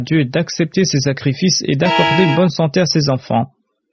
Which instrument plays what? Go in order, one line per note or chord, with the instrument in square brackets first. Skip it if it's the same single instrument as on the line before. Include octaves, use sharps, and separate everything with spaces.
[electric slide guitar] E4 [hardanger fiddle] A#4 G#5